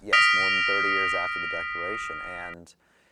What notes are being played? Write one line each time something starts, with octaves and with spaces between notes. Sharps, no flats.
D#6 F6 A#6 B6 D7 F7